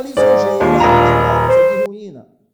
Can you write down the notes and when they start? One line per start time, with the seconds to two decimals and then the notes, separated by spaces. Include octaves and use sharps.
0.17 G#2 D5
0.61 D#2 G#3 D4 F4
0.80 D#1 A#5
1.48 C5